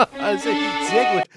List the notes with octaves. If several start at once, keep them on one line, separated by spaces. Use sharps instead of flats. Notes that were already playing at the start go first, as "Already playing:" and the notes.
C#4
D4 A4
F#4 D#5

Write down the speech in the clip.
also, sehr gut.